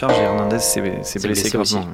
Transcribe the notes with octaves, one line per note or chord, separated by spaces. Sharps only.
D#3 F3 D#4